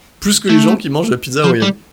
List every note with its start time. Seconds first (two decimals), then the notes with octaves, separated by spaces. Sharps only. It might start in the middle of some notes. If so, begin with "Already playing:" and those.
0.49 A3
1.44 F3
1.62 G3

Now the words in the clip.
Plus que les gens qui mangent la pizza hawaïenne.